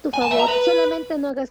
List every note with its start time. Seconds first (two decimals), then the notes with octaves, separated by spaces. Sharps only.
0.14 G#5
0.22 A5
0.31 E5
0.40 A#5
0.48 B4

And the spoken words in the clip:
tu favor. Solamente no hagas